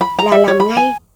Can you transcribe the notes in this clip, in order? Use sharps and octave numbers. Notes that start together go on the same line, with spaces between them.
B5
A#5
E5
C#5
B5
G#5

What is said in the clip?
là làm ngay